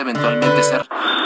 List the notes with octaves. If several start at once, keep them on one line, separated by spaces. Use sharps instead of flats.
D3
D3 B4